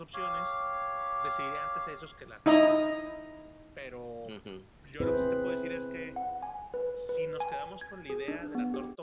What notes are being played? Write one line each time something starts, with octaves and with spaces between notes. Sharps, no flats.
G4 C#5 F5
D#4 E4 D#5 A#5
C4 E4 G#4 B4 C5
F#5
G#5
B4
B4
G#5
G#6
G#4
D4
B3
G4